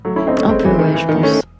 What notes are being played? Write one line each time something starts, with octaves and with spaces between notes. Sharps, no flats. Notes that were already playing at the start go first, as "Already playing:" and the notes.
F#3 A3
C#4 E4
C4 D#4
A3 C#4
G#3 C4
E3 G#3
D#3
E3
D#3
A3 C#4